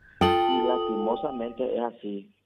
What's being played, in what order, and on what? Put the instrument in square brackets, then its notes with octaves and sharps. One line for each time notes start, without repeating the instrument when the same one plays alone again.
[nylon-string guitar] F4 A4 [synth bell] G5 D#6 F#7